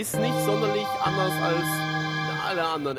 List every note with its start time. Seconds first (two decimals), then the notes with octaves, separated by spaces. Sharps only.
0.14 D#3 C5 G5 C6 D6
1.06 D#3 G#6